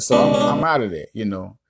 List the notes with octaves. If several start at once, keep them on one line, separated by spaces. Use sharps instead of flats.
C#2 B2 G3 B3
C#4
D4